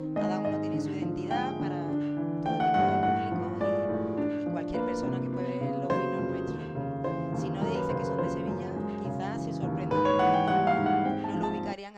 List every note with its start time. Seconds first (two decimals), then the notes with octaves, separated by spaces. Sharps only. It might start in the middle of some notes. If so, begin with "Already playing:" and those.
Already playing: D#3 C4
0.16 G#3 D#5
0.45 G#2 D#5
0.73 D3
1.02 F3
1.31 G#3 G5
1.59 D3
1.88 D4
2.17 E3
2.45 A3 G5
2.60 F#5
2.74 G2 F#5
2.88 F#5
3.03 A2 F#5
3.31 F3
3.60 G#3 D5
3.89 A2
4.17 D4
4.46 F3
4.74 A#3 B4
5.03 C3
5.33 B3
5.61 C#3
5.90 F#3 C5
6.18 F2
6.47 D#2
6.75 C#3
7.04 E3 C5
7.33 D#2
7.61 F#2 A#4
7.75 B4
7.90 C#3 C5
8.04 B4
8.18 F3 C5
8.47 F#2
8.76 G#3
9.04 C#3
9.33 E3
9.62 D#2
9.90 G#2 B4
10.05 C#5
10.19 E3 F#5
10.34 G5
10.48 G3 F#5
10.67 F5
10.77 G#2
10.86 F#5
11.05 C4 G5
11.24 A5
11.34 F3
11.43 A5